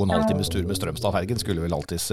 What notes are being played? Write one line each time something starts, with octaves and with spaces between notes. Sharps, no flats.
A3
D3
E2
F#2
B2
A2
F#2
E2
F#2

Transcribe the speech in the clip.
og en halv times tur med Strømstadfergen skulle vel alltids